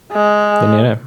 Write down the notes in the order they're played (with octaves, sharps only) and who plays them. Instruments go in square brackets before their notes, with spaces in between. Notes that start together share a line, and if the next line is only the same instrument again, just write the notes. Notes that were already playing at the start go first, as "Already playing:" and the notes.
[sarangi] G#3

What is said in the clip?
Där nere.